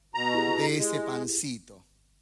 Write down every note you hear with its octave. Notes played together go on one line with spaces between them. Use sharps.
B2 A#5
E4 G4 G#4
G#3